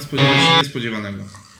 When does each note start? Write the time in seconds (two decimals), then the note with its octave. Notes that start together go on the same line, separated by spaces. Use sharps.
0.18 C#3
0.28 C#3
0.37 E3